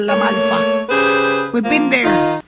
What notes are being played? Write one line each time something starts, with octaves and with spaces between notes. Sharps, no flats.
A3 A#3 C#5
C#3 G4 G#4 B4 C5
F3 A#3
D#3 D#4 F4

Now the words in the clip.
Lamalfa. We've been there